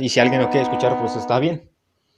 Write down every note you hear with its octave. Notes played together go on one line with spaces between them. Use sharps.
B3 D#4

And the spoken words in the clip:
Y si alguien lo quiere escuchar, pues está bien.